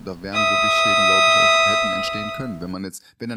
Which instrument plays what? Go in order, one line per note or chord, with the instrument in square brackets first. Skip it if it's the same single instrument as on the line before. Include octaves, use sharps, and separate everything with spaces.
[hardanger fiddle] E5 D#6